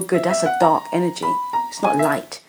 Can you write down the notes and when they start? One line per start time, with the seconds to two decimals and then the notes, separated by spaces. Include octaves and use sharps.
0.14 E5
0.30 E5
0.46 F#5
0.62 A#5
1.23 B5
1.53 A#5
1.84 G#5
1.99 E5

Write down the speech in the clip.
good, that's a dark energy. It's not light,